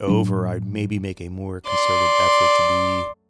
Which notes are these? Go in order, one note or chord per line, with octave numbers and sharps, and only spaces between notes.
A2 F#3 D4
D5 C6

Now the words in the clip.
over, I'd maybe make a more concerted effort to be